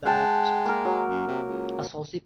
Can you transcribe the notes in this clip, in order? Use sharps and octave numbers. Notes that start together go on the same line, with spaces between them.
G#3 F#5 G5 A5
A#3 A#4
F#3
F#2
C3
C#2